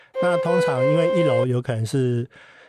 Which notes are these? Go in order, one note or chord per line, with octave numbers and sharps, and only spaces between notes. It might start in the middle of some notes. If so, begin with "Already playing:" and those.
C5
B4
C5